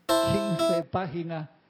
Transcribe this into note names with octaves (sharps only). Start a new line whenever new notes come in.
E4 C5 A5
E4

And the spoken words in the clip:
15 páginas.